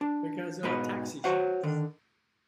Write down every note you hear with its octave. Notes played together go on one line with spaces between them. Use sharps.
D4
G#2 B2 B3 D#4 B5
F#4 C5 C#5 F#5
D3 D#3